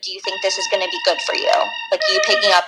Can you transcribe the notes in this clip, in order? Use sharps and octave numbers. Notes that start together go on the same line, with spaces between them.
A#5
D#5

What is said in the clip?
do you think this is going to be good for you? Like, you picking up,